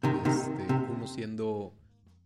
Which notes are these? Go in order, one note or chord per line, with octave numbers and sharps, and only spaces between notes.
C3 D#3
C3 D#3
C3